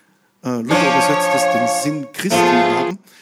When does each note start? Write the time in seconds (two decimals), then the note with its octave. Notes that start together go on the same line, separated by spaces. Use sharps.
0.70 F3 C#4 D4 C#5
2.30 F3 A3 B3 F4 G#4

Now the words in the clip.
Äh, Luther übersetzt es den Sinn Christi haben.